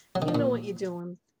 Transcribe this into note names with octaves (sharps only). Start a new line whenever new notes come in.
F#3
D#3
F3
A#2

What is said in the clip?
you know what you're doing.